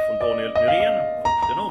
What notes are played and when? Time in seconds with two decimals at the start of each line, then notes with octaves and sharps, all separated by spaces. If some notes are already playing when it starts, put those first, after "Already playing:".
Already playing: D#5
0.21 D5
0.55 D#5
0.68 F5
0.80 D#5
1.25 A#5
1.42 A#5